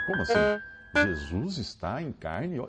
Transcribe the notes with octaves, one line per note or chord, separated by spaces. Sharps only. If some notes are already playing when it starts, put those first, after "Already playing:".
Already playing: G#6
G6
A#3
G#3 G6
D4 G#6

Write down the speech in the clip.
Como assim? Jesus está em carne?